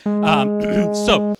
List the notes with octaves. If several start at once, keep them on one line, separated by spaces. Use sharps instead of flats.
G#3